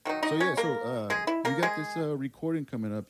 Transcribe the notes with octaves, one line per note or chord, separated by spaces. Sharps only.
D#3 F#3 D#4
D#4 D#5
C#4 C#5
A#3 A#4
G#3 G#4
E4
A#3 A#4
G#3 G#4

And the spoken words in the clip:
so yeah, so uh, you got this uh, recording coming up.